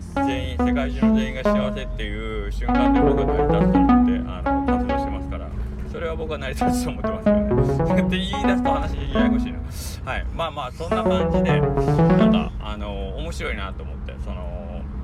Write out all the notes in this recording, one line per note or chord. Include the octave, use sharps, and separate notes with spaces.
C#4
B3
A3
G#3
B3
C#4
C#4
B3
D3
C#3
C#3
D3
D3
E3
F#3
C#4
B3
C#4
B3
C#4
B3
A3
G#3
B2
C#3
C#3
E3
F#3
C#4
B3
C#4
A3
B3
A3
F#3
E3
F#3
D3
C#3
C#3
D3
E3
F#3
A3